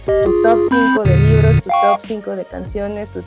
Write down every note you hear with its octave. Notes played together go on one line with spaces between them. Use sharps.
G4 D#5
F4 G#4
C4 B5 G6
E2 A#2 D3
F5 G5 C#6